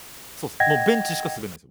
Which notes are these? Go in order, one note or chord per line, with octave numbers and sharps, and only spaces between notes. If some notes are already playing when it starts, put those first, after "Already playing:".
D#5 F#5 G5 G#6 A#6